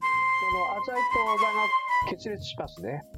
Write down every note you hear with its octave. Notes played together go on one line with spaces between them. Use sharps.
C6
B5
C6
C#6
C#6
C6
B5